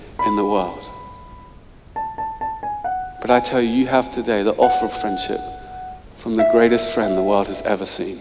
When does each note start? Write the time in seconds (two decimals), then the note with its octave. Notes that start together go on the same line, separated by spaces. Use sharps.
0.19 B5
1.96 A5
2.18 A5
2.41 A5
2.63 G#5
2.84 F#5
3.29 G#5
4.62 F#5
6.39 E5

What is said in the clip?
in the world. But I tell you, you have today the offer of friendship from the greatest friend the world has ever seen.